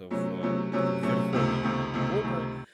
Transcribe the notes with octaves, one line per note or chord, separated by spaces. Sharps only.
C3 F#3 A3 C#4
C3 F#3 A3 C#4
C3 F#3 A3 C#4
C3 F#3 A3 C#4
C#2 C3 D#3 A3
C#2 C3 D#3 A3
C#2 C3 D#3 A3
C#2 C3 D#3 A3